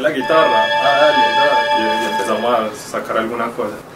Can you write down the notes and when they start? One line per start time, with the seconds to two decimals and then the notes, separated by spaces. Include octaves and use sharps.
0.20 D5 A5 G#6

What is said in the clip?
la guitarra, ah, dale, dale, y, y empezamos a sacar alguna cosa.